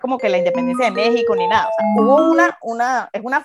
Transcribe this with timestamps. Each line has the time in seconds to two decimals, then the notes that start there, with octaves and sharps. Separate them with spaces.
0.19 C5
0.55 B3
0.74 D#6
0.95 A#4
1.38 A5
1.64 E5
1.80 G#3
1.98 C#4
2.18 E4
2.33 C#5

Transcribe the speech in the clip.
como que la independencia de México ni nada, o sea, hubo una, una, es una